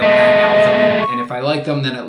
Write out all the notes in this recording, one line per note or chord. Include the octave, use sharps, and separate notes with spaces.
G#3 A3 D#5
C#6